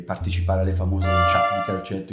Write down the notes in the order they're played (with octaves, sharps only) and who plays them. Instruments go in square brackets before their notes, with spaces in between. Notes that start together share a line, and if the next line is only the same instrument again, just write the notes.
[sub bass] F2
[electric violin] D5 F5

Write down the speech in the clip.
partecipare alle famose chat di calcetto